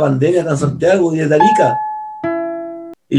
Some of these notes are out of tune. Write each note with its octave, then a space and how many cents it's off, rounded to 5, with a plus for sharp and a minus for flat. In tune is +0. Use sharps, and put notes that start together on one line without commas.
A5 -45
E4 +30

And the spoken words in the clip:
pandemia acá en Santiago y de Arica? Y